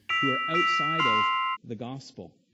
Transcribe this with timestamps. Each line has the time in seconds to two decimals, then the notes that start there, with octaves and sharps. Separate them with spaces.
0.09 E6 B6 D7 F7
0.54 E6 B6 D7 F7
0.99 C6 F6 C7 F7